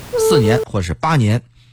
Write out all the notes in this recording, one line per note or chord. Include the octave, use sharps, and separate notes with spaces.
B4
A4
A4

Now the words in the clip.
四年或者是八年，